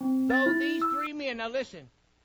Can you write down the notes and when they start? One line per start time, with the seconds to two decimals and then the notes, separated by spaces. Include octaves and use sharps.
0.01 C4
0.30 A6
0.46 E4
0.82 E6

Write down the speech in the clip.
Though these three men, now listen,